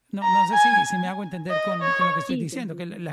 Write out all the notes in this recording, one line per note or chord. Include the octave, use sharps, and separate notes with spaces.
A#5
G#5
D#5
C#5